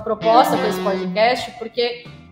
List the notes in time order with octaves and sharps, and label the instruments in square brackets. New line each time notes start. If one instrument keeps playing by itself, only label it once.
[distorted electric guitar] F3 [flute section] E4 E5
[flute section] D#4 D#5
D4 D5
[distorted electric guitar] F#3 [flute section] C5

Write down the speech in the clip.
proposta com esse podcast, porque